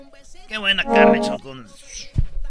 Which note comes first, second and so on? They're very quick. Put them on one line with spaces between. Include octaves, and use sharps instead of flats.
C#4 A#3 G#3